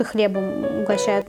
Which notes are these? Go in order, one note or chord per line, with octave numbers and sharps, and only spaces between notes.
D5
C#5
B4